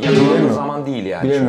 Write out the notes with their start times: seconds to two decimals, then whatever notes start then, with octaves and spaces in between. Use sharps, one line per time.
0.02 C#4
0.05 D#3
0.09 G#4
0.12 A3
0.15 G4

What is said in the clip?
Yakalandığı zaman değil yani Bilemiyorum.